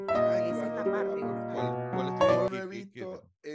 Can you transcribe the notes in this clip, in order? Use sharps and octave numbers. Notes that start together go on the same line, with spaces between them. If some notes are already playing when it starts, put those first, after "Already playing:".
Already playing: G3
E5
A#2 D#5
A#3
G3
A#2
B2
F#3
C#5
B2 D5